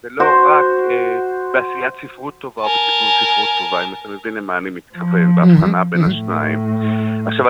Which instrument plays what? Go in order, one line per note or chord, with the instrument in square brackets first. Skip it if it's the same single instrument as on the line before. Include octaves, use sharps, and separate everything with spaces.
[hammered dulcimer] F#4 C5
[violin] A#4 A5 [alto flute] G#5
[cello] F3
A2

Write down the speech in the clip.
ולא רק אה, בעשיית ספרות טובה או בתרגום ספרות טובה, אם אתה מבין למה אני מתכוון, בהבחנה בין השניים. עכשיו,